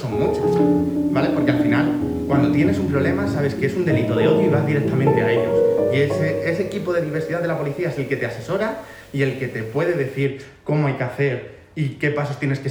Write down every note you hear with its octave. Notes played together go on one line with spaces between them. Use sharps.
E2 G#4
A4
C#3 F3 G#4
D4
F2 C#4
D4
C#3 F#3
D#4
D#4
B2 D4
D4
F#3
E2 C#4
C3 F3 D4
F#2
C#3 F#3
A2
F#3
A2 D#4
A#4
E3 G3 A4
A2
E3 G3
A4
A#2 A#4
C#5
F#3 A#4
B4
G#2 D5
D#3 F#3 C#5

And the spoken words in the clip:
son muchas. ¿Vale? Porque al final, cuando tienes un problema, sabes que es un delito de odio y vas directamente a ellos. Y ese, ese equipo de diversidad de la policía es el que te asesora y el que te puede decir cómo hay que hacer y qué pasos tienes que